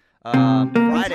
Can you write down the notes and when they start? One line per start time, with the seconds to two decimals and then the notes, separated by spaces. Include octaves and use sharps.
0.34 C3
0.75 A#3